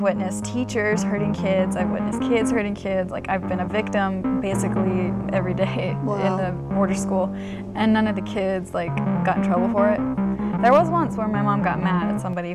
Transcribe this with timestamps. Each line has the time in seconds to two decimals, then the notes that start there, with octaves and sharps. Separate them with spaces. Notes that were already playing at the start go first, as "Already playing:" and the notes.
Already playing: G#3
0.15 G#2
0.42 G#2
0.70 G#1
0.92 F3
0.97 F1 G3
1.17 D#3
1.24 F2
1.38 F3
1.52 F1
1.59 G3
1.79 F1 G#3
1.99 G#3
2.06 F1
2.13 A#3
2.20 C4
2.33 F1
2.41 C4
2.61 F1
2.89 F1
3.15 F1
3.43 G2
3.70 G2
3.97 G1
4.24 C2 C4
4.52 A#2 G3
4.66 G#3
4.76 C2 G#3
4.86 G3
5.06 C#2
5.34 C3
5.61 C3
5.88 C#3
6.15 C#3
6.43 C#2
6.70 G1 G3
6.97 G1
7.25 G1
7.52 G#1
7.79 G#1
8.06 G#2
8.33 F1
8.60 F1
8.88 C#3
8.97 G#3
9.06 G3
9.15 G#1 F3
9.37 G3
9.43 G#1
9.56 A#3
9.70 G#1
9.77 A#3
9.97 C2 C4
10.17 G3
10.25 C2
10.39 G#3
10.52 C2 F3
10.58 G3
10.79 C#3
11.06 F1
11.34 C#3
11.61 C#2 F3
11.74 D#3
11.82 F3
11.89 C#2
12.02 G#3
12.16 C3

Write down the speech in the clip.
witnessed teachers hurting kids. I've witnessed kids hurting kids. Like I've been a victim basically every day Wow. in the order school, and none of the kids like got in trouble for it. There was once where my mom got mad at somebody